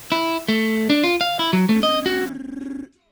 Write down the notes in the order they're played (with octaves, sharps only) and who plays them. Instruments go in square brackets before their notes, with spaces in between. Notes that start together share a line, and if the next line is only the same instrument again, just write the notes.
[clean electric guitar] E4
A3
D4
F4
F5
E4
F#3
A3
D#5
F#4